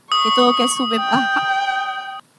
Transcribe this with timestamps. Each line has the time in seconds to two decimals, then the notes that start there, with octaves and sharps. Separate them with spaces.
0.12 C#6 D#6
0.99 G5